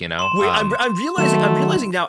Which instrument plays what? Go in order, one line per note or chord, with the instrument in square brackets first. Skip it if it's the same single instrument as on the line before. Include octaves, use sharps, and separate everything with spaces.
[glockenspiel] C6 E7
[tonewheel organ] D#3 F#3 [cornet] A3 [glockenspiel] E7